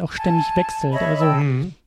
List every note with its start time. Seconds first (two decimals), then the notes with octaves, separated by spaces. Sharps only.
0.17 G#5 A5
0.93 C#5 D#5 E5 B5
1.20 G5 A5 E6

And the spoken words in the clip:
auch ständig wechselt. Also mhm.